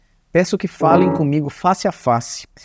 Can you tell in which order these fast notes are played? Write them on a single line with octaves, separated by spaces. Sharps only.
D3 E3 F#2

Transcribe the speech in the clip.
Peço que falem comigo face a face